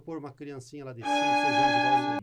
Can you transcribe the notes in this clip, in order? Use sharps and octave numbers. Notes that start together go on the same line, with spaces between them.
D4 G#5